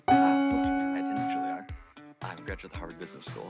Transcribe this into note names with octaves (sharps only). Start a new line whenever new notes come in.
C#4 F#5